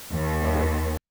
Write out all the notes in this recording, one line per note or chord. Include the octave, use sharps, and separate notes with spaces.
D#2